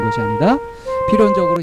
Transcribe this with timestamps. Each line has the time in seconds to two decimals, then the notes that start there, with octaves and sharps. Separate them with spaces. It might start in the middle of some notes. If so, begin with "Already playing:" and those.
Already playing: A#4
0.85 C5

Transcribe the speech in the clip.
것이 아니라 필연적으로